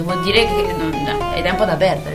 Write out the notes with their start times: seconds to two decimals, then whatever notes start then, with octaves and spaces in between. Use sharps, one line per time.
0.09 F#4
0.36 G#4
0.64 A4
0.93 G#4
1.21 F4
1.48 F#4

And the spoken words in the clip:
Vuol dire che non- cioè, hai tempo da perdere